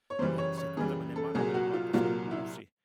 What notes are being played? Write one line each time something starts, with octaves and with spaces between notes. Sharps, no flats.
C#5
F#2 C#3 E3 G3 C5
C#5
C#5
F#2 C#3 E3 G3 G#4
A4
C2 A#2 F#3 G#4
F#4
F4
C2 A#2 F#3 F4
E4